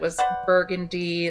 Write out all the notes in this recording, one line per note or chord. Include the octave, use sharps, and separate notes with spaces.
B4 C5 D5 F#5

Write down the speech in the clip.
was burgundy.